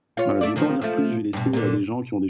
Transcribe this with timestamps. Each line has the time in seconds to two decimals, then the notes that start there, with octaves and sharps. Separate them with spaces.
0.17 F4 C#5
0.41 A3 D5
0.56 D2 D#3 F3
0.81 F3 A3
1.33 G2 B2
1.53 A#2 D3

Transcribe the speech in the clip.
Voilà, je vais pas en dire plus, je vais laisser des gens qui ont des